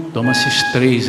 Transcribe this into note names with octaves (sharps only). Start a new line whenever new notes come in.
G#5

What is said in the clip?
toma esses três